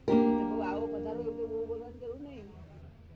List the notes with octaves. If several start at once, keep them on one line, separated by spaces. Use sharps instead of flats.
A#3 D4 G4 A#4